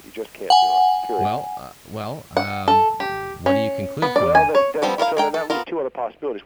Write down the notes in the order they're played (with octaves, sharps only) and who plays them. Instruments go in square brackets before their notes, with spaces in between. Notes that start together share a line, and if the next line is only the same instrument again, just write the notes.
[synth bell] F#5 G#5
[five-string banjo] F#5
A4
G4
C#4
B3
D5
G#5
C#5
F3 G3 B3 C4
E4 A#4 E5 F5
G#3 A#4 G5
A4
B3 F4 A#4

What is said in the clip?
You just can't do it. Period. Well, uh, well, um, what do you conclude from Well, that? then, then, so then that leaves two other possibilities.